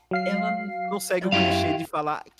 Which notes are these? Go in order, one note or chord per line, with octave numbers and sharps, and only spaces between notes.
F#3 F5 C7
F#2 E4 G4 F5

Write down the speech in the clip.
Ela Não segue o Ela é- clichê de falar.